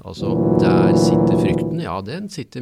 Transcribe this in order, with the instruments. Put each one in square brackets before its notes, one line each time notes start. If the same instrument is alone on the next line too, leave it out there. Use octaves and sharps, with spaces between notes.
[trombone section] D2 A#2 E3 F#3